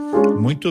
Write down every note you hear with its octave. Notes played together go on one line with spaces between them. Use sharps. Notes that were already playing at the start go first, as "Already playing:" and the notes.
Already playing: D4
G#3 C#4 F4 G#4